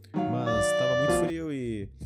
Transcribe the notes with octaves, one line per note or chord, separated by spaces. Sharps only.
D#3 F#3 F5
D5
B2 F3 F4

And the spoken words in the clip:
Mas tava muito frio e,